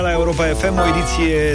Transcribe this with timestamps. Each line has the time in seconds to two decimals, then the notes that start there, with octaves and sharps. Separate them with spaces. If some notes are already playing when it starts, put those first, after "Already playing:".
0.14 F4 A#4 A5
0.45 A2
0.77 B3 F#4 A4 F5 F#5 C#6 F6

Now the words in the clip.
la Europa FM, o ediție